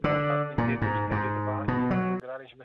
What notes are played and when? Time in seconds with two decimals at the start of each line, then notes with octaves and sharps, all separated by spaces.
0.04 D3
0.58 A#2
0.82 G#2
1.11 G#2
1.68 B2
1.91 F#3